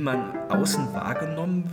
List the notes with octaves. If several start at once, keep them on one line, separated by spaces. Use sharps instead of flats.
G4
E4
G3
A4
F5
D5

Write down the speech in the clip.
man außen wahrgenommen